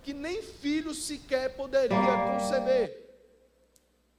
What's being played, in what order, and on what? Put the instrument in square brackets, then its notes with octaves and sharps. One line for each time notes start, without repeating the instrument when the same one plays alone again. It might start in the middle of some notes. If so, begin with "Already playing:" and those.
[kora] G3 A#3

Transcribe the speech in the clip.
que nem filho sequer poderia conceber.